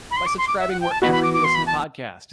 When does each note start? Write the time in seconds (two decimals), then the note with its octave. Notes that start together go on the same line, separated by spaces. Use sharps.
0.11 B5
0.17 C6
0.26 D6
0.38 C6
0.48 D6
0.59 E5
0.70 F#5
0.81 G5
0.91 A5
1.02 E3 B3 F#4 B5
1.12 B5
1.23 D6
1.34 D6
1.44 C6
1.55 B5
1.67 A5